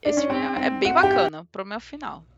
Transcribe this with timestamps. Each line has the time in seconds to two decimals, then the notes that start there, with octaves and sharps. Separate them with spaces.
0.05 D4
0.17 C#4
0.30 C4
0.56 C4
0.85 F#4
1.03 G4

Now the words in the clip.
Esse filme é, é bem bacana, pro meu final.